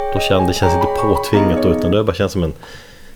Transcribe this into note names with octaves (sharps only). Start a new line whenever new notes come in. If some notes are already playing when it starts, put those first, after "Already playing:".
Already playing: G#4 C#5 G5
D#5
G#5
G#4 C#5 G5 A#5
B5
C#6
B5
B3 D#4 G#4 D#5 A#5
C#5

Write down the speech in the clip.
Då känns det känns inte påtvingat då, utan det bara känns som en